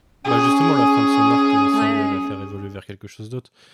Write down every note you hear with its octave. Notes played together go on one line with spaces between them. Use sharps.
C#4 G#4